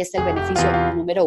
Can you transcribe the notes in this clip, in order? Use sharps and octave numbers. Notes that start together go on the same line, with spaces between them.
F1 G#4
G4
E2 C3 E3 F4
F4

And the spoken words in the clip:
está el beneficio número